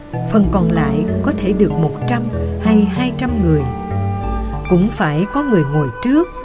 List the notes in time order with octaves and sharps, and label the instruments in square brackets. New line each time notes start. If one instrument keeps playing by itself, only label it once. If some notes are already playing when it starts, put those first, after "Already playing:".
[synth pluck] B2 [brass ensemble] E3
[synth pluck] B1
[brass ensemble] A3
[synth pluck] F#3
[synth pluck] F#2 [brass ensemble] G#3
[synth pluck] G#1
D3
B2
E2
F#3
[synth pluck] D3 [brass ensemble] A#3
[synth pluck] D#2
[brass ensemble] A3
[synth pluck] F#3
G2
A1
D3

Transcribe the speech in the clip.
phần còn lại có thể được 100 hay 200 người. Cũng phải có người ngồi trước,